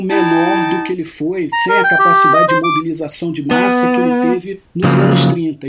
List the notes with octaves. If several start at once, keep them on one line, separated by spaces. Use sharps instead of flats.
D#4 E4 G5 A5
A#5
A#4
G5
G4
D#5
C5
D6
B3
C#3 F3 F#3 A#3